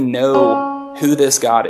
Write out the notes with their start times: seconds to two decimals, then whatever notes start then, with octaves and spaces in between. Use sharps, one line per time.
0.34 C#4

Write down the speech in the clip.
know who this God